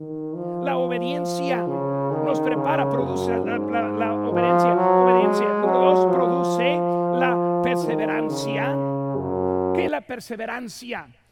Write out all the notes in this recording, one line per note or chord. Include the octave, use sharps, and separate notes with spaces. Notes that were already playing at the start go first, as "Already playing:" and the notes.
Already playing: D#3
F3
C#3
D#3
C#3
F#2
G#2
F3
F#3
G#3
F#3
F3
D#3
C#3
F#2